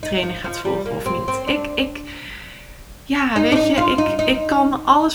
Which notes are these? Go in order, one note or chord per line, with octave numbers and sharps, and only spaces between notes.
D#4
F3
F3
G3
A#3
C4
C4
D4
D#4
D4
D#4
F4
D#4
D#4